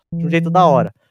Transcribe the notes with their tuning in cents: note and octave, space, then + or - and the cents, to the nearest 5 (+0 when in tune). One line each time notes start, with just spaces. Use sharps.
E3 +30